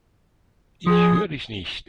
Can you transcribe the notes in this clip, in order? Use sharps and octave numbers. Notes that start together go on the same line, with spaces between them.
F3 G#4 D#6